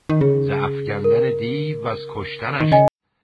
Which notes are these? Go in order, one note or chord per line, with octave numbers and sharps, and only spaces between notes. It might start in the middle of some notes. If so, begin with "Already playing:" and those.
D#3
C#3 G#4
A#4
D#3
C#3 D#5 G#5